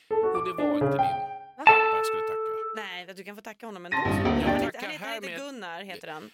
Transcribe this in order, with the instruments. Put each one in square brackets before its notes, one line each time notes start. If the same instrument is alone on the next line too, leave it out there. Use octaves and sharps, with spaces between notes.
[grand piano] A4
F#4
D6
D4
C#3
G5
[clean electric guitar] A4 A5
[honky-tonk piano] A5 C6 A6 A#6 D#7
A1 G2
D2 A#3
B1 D4 G4 G5 A6